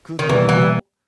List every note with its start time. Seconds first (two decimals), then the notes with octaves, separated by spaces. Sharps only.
0.19 D#3
0.29 B2 E3 G3 A#3
0.49 E3